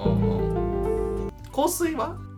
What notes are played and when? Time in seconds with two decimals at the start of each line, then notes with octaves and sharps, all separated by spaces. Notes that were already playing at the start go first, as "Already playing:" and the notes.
0.05 A1 A2 E3 G3 A#4
0.22 A4
0.39 G4
0.56 F4
0.73 G4
0.85 A4
0.97 G4